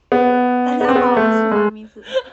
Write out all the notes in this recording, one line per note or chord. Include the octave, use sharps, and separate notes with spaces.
B3
B3
C4
B3
A3
G#3